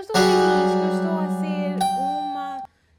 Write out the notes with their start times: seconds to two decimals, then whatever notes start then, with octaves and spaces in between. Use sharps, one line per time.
0.14 F#3 G3 G#4
1.81 G5